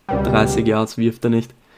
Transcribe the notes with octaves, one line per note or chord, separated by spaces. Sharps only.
C#2 B2 G3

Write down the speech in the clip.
30 Yards wirft er nicht.